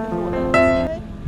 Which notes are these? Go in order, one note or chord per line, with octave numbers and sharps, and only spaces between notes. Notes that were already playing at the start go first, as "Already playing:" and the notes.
Already playing: A3
F3
C4
F2 E5